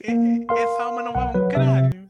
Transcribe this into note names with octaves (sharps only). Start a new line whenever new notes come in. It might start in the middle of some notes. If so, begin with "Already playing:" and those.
A#3
A#4 F5 C6
B1 F#5
F#3 B4
C3 E5